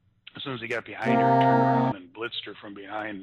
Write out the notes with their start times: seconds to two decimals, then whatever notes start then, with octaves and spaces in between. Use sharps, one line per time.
1.05 C3 A#3